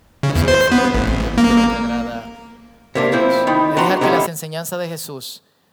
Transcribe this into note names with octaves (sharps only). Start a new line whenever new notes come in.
C#3
E2
C5
B3
A1
A#3
C3 A#3 D4
F3 C4 E4
D#3 D#4 B5
D4 F#4 A#5 C6
D3 G3 G#3 C4 C#4 E4